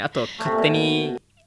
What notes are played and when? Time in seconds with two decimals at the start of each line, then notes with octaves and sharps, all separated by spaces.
0.39 A3
0.45 C3
0.52 A#2
0.58 B2